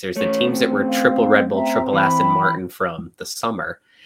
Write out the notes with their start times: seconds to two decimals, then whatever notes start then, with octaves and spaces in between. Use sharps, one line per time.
0.16 A3 C#4 C#5
0.51 C4
0.87 F5
1.52 C4 E5 G5 A#5
1.93 E3 G5 B5